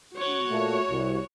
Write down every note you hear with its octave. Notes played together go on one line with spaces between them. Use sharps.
F#4 C#5
A#2 A3
C2